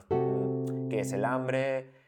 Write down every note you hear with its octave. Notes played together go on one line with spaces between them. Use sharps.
C3 C4 F#4 G4 A4